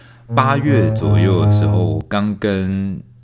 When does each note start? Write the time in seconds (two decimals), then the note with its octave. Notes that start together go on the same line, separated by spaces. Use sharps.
0.30 A#2
0.66 A2
1.02 G#2
1.39 G#2